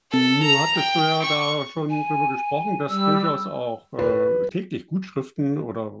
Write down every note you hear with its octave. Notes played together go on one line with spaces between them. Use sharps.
A4
A#5
G5
C#6
G#5
G3 E6
B4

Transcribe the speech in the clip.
Nun hattest du ja da schon drüber gesprochen, dass durchaus auch äh, täglich Gutschriften oder